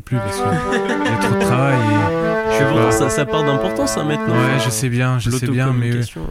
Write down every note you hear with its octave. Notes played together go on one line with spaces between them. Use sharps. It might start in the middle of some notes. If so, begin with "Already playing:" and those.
G3
B3
G3
D4
G3
E3
D4
E3
A3
A2
A3
A3
A3
A2
A3
A3
E4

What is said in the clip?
plus parce que j'ai trop de travail et je Et pourtant, pas- ça, ça part d'importance hein, maintenant. Ouais, enfin, je sais bien, je sais bien, mais euh,